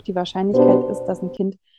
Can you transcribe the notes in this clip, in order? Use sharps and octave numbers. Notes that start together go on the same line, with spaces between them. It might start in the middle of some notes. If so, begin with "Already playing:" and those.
B2 B3 D4 G4 C5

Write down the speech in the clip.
die Wahrscheinlichkeit ist, dass ein Kind